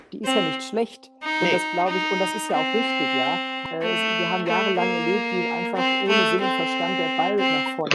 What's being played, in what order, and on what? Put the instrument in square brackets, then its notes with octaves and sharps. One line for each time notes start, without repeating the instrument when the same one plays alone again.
[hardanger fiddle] C4
D#4
D#4
C4
A3
A3
A#3
C4
A3
C4
C4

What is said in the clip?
die ist ja nicht schlecht. Und Nee. das glaube ich, und das ist ja auch richtig, ja. Äh, wir haben jahrelang erlebt, wie einfach ohne Sinn und Verstand der Ball nach vorne